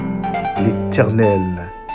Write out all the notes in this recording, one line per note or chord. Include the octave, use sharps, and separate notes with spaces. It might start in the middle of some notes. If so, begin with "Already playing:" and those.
Already playing: F2 C3 G3
G5
F5
G5
G2 G3 F5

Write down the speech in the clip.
l'éternel